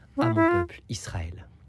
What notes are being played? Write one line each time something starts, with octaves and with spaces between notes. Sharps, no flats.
C#4
E4
E4
F4